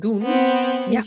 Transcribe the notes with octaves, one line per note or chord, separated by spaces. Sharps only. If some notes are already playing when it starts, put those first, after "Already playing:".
B3 C4